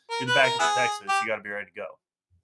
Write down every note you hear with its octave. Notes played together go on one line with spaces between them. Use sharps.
A#4
B4
A#4
B3 E4 G#4
G4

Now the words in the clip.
you're the backup of Texas. You got to be ready to go.